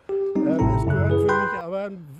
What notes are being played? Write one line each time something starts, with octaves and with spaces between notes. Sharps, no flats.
G4
G3 C4 D#4
A1 A2 C3 E4 A4 A#5
F#2 C#3 E4 F#6
G#4 B4
B4 G5 B5 C6 F#6 G6